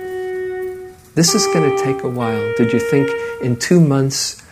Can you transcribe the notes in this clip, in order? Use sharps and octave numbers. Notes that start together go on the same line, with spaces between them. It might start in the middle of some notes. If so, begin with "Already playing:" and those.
Already playing: F#4
G4
A#4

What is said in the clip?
This is going to take a while. Did you think in two months